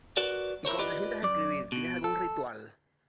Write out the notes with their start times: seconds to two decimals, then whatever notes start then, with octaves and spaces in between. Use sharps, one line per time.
0.17 F#4 A#4 B4 D5
0.65 E4 A#4 C5 C#5
0.79 F4 G4 B4 D5 D#5
1.22 F#2 D5
1.72 B2
2.04 A4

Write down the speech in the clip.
Y cuando te sientas a escribir, ¿tienes algún ritual?